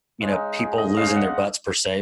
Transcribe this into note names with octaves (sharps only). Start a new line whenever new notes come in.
C#3 G#3 C#4
D#4
G#4
D#5
C#3 G#3 C#4 F5
F#5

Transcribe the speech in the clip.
you know, people losing their butts per se.